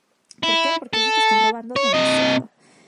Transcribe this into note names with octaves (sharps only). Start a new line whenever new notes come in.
E4
A4
C#5
C3 D#5